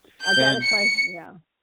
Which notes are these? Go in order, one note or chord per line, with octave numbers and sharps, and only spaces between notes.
G6
C#7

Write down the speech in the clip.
I got a question. Yeah.